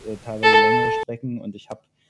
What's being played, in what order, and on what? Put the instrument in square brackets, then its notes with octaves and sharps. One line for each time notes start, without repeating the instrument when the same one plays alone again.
[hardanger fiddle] A4